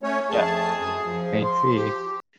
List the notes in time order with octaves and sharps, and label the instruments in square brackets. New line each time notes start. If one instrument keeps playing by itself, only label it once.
[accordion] A3 C#4 C#5
[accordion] F2 A3 A5 [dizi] G#4
[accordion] F#2
F3
[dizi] C6
G4